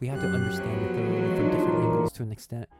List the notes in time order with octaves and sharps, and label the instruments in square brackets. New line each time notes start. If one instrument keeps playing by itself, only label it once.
[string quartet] F#2 F#6 [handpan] G4
[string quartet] F3 F#3 B3
[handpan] E3 G#3
D4 D#4 F4
A#2 E3 A#4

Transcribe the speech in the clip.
We have to understand it thoroughly from different angles to an extent.